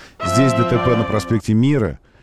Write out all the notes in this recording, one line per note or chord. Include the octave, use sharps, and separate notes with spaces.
F3 E5
C4
D5